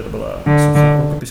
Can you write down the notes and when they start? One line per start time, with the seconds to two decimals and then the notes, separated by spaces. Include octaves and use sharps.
0.47 D3
0.75 D3